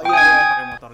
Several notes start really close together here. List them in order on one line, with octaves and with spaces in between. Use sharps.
G5 D#6 G#5 G#6